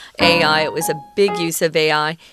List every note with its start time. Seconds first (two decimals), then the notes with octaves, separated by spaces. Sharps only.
0.20 C2 D4 B4 F5 B5 F#6
0.58 A#5
0.81 G#5
1.28 G#4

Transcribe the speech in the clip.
AI, it was a big use of AI